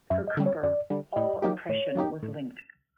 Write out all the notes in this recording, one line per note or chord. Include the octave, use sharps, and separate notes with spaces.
F#2 E5
D#5
D3 G3
C#5
F#2 D5
D3 G3
A2 D#5
F#3 A#3 D#4 G4
A2 C#5
F#3 A#3 D#4 G4
A2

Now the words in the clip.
For Cooper, all oppression was linked.